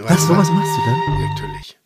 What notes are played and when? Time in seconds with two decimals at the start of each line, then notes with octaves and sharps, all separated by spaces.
0.11 D#3 G4 A#5 D6
1.07 G1 D3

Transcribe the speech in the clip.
Was, sowas machst du dann? Ja, natürlich.